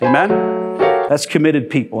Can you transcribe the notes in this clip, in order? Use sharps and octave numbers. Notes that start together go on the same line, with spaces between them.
C5 G#5 B5
F#3 A3
F#4 G4 A4 A#4 C#5 F5